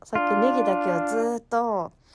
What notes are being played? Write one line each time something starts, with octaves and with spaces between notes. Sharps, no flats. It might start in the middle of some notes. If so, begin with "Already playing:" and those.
D4 F4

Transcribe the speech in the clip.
さっきネギだけはずっと